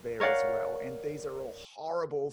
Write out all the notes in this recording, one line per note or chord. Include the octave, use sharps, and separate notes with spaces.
A#4 C#5 D5 F5 F#5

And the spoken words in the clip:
there as well. And these are all horrible